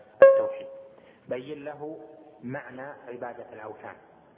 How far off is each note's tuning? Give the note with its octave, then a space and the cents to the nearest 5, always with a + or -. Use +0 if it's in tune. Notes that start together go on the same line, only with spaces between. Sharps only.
C#5 -40